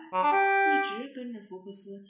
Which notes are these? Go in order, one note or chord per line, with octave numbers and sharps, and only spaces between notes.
F#3
D4
G4